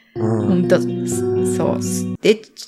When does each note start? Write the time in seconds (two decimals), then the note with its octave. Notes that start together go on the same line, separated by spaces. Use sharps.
0.16 B2 F4
0.40 F#3 B3
0.64 B2 F4
0.88 F#3 B3
1.12 G#2 F#4
1.36 F#3 B3
1.60 G#2
1.85 F#3 B3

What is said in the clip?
うん。本当そう。で、